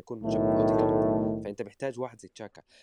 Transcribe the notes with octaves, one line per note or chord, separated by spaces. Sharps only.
B1 A2 D#3 A3